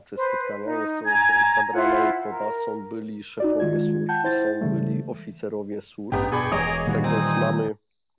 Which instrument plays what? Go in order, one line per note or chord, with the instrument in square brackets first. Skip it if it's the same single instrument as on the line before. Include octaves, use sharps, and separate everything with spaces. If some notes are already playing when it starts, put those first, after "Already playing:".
[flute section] B4 C5
D#4
G#5 A#5 G#6
E4 F4 C5 F#5
A#4
[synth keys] D#4 F#4 D5
D#3 G#3 F4 G#6
F#5 G5 A5 G6
E4 C5 G6 A6
C#3 E3 G3 A3
[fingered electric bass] A1 [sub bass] G2 [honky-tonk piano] B3 G4 [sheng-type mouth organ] D#4
[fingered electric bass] B2 [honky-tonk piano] G#4 D5 B5 [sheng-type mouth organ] G5 C#6
[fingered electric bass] E1 [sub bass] E3 [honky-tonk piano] G#4 C#5 D#5 [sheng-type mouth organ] G#5 A#5 D6
[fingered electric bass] A#2 D#3 G3 [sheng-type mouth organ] F#4
[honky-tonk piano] C4 [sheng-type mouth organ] D#4 G#5 D#6